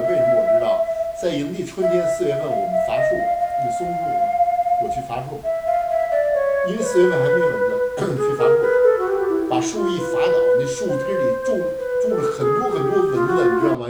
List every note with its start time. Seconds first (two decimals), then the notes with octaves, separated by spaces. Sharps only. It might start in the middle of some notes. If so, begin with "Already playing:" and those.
Already playing: E5
1.82 E5
2.27 E5
2.50 F5
2.72 E5
2.96 D#5
3.18 F5
3.41 F5
5.44 E5
5.66 F5
5.90 E5
6.12 D5
6.34 C#5
6.80 C5
6.85 B4
8.17 G#4
8.39 A#4
8.62 B4
8.84 A4
8.98 F#4
9.07 G4
9.29 E4
9.52 E4
9.74 F4
9.98 B4
10.88 C5
11.79 B4
12.09 A4
12.39 G#4
12.69 G#4
12.72 G4
13.14 F4
13.27 F#4
13.39 F4
13.59 E4